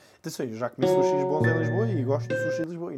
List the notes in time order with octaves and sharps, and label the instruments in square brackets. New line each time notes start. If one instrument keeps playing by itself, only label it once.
[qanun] F#3
[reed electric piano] A#2 A6
[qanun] C5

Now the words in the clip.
Atenção, eu já comi sushis bons em Lisboa e gosto do sushi de Lisboa e